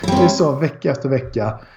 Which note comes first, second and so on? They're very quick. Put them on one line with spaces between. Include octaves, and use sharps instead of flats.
E4 G3 C4 C#4